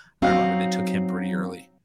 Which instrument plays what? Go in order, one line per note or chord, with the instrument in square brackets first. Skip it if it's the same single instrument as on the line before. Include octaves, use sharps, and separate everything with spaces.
[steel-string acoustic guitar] F#3 C4 D#4 F#4 F5